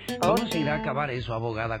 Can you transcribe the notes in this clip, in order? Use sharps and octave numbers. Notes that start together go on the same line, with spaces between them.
B3
A3
A3
A3